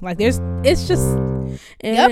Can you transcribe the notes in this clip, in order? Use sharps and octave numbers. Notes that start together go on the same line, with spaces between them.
F2
C2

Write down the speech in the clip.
Like there's, it's just Yep.